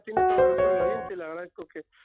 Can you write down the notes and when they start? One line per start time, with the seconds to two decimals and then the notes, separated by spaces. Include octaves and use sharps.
0.17 F#4
0.38 C5
0.58 C#5
0.80 C5